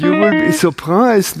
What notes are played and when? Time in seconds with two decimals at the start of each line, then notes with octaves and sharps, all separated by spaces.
0.03 D4
0.13 D#4
0.22 E5
0.32 D#4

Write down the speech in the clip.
you will be surprised